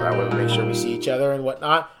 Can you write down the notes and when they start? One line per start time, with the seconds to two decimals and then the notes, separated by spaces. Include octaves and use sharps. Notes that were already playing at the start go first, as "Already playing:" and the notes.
Already playing: A#2 D#4 G4
0.12 G3
0.31 A#2
0.51 G3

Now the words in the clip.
That way, we make sure we see each other and whatnot.